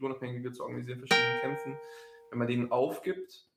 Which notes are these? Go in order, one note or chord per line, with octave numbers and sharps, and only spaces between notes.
A#4 G5